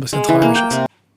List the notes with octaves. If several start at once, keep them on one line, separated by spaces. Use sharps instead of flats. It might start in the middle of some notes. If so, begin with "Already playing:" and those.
G#3
E3
A#3
G5
C3